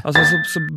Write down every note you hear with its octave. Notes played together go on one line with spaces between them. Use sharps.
A6